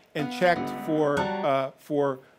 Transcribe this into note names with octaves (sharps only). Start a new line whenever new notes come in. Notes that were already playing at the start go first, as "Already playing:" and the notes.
B3 B4 F5
C#2 D3 G3 B3
F#3 G3 A5 A#5 C#6 F#6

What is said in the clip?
and checked for, uh, for